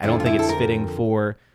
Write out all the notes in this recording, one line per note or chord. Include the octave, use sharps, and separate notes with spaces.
F2 D3 F3 E4
F4
E4
A4
A#4